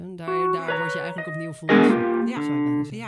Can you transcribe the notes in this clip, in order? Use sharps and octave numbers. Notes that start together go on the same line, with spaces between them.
F#4
B4 C#5 A#5
D#5
G#3 B3 D4 G#4 A#4 D#5
A#3 F4 G4
D3